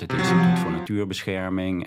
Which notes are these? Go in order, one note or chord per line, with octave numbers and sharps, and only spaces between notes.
C3
F#3
F3